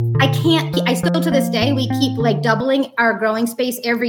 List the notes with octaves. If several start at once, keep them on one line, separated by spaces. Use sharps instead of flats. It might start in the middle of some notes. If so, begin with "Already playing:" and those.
Already playing: A#2
D3
D3
F3
F3
A#3
A2
C4
D3